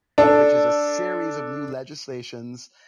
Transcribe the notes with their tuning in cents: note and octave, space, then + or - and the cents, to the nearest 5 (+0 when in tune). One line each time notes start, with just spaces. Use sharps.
D4 +0 A4 +0